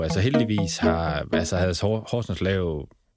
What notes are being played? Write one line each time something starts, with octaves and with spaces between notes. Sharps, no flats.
E3
A#3 D#4 A#4 D#5
E3
A#3 E4 G#4 D#5
E3
A#3 E4 G#4 D#5
E3